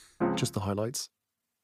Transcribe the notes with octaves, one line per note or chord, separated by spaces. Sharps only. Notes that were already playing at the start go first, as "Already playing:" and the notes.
C#2 C#3 F3 G#3 C4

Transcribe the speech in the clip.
just the highlights.